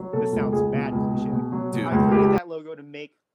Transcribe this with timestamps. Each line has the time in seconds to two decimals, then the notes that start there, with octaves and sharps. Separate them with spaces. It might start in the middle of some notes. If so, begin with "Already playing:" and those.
Already playing: F#3
0.13 B2 A4
0.33 C#2
0.53 C#2 G#4
0.73 B2
0.92 C#2
1.13 B2
1.32 B2
1.52 F#3
1.72 B2
1.92 C#2
2.12 C#2 G4